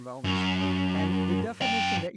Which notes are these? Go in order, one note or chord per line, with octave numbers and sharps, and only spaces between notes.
F#2
F#2 G5